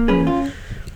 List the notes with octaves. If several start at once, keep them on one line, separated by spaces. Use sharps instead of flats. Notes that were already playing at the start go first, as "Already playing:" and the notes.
Already playing: A#3
C#4 G#4 B4
F4